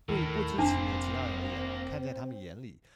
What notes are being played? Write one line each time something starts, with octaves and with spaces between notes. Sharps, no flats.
D#2 A2 A#4
F1 A#3 C4 D4 C5 A5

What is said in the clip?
对于不知情的其他人而言哦，看在他们眼里，